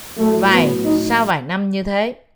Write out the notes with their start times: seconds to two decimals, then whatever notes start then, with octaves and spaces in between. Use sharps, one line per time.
0.18 A2 F#3 A3
0.51 B3
0.83 D#4